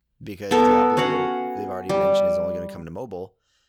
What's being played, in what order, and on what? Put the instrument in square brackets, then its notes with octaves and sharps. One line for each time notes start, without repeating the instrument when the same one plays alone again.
[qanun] B3 A4 A#4
C#4 F#4 F5 F#5
G3